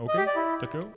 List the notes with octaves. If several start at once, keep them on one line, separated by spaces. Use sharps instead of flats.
D#5
G4
D5
E4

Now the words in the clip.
OK, tak jo.